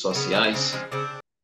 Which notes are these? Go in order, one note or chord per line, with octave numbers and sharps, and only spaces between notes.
C4
C#3 B3 C#4
F3 G#3 C4
C#4
C#3 C4 D4
F3 G#3
C#3 C4 D4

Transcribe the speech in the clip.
sociais,